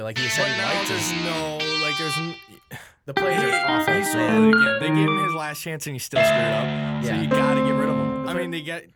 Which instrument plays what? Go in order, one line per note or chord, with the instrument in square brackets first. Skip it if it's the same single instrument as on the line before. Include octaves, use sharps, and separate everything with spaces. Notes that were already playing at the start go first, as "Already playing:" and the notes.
[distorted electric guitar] A3
D#2
G4
[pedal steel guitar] G4
G4
F5
D#4
G4
D#4
A3
F6
C#5
D#3
D6
[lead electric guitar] D2 [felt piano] E5 C7 E7
[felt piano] C4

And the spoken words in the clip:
Like he said, but he now liked there's his no like there's n- the plays he, are awful. He soiled man. it again. They gave him his last chance and he still screwed it up. Yeah. So you got to get rid of him. The I mean, they get.